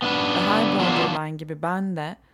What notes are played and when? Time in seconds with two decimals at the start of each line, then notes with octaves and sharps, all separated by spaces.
0.02 B3 D4 B4
0.79 F3 F#3 A#3 B3 D4 F4